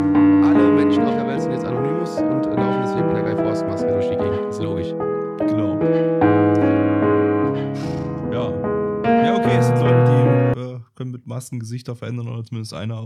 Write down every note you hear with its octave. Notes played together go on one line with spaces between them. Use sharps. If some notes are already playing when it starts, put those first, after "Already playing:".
Already playing: G2 D#3
G2
G#3
A#3
E3
G#4
D#4
G3
E3
E4
B3
G#3
E3
G#4
D#4
E3
G#2
C#4
G#3
C#3
E2
B3
G#3
A#3
B2
B2
C#4